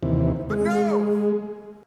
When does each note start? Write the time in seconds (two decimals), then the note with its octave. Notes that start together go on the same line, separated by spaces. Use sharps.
0.03 D#2 C3 E3
0.50 G#3